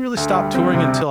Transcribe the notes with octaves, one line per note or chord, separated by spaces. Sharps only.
D2
G3
C4
C3